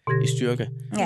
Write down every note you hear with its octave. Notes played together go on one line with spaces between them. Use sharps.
B2 D3 G4 G#6 A#6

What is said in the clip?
i styrke. Det er Ja.